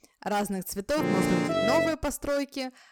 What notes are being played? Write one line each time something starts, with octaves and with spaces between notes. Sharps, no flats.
A#2 D3 F3 F#3 G#3 C4
F#1 E5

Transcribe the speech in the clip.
разных цветов, можно увидеть новые постройки,